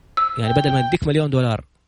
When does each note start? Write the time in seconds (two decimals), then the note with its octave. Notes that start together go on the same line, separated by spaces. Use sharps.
0.17 E6
0.46 G5